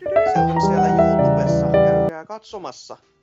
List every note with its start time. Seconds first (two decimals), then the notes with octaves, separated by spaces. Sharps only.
0.06 D5
0.16 E5
0.26 F#5
0.36 E2 G5
0.56 A#5
0.63 G3
0.77 F#5
0.88 E2 F#5
0.99 E5
1.19 C#3 D5
1.46 E2 D5
1.74 G3 D5